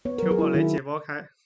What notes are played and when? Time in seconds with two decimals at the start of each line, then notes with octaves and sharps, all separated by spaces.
0.05 B3 C#5
0.18 A#4
0.23 F#3
0.31 G#4
0.39 E4 F#4
0.55 D#3 E4